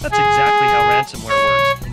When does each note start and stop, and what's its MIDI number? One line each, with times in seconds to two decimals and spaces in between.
0.11 0.99 68
1.29 1.71 73